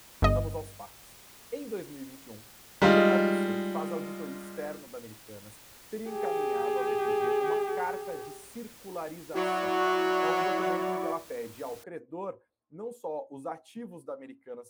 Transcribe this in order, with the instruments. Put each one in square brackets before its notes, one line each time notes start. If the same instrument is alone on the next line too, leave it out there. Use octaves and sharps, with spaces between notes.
[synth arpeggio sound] G1 D#5
[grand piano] G3 G#3 D#4 F4
[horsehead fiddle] G4 G#4
[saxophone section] F#3 [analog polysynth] E4 D5 C#6 [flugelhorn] F#4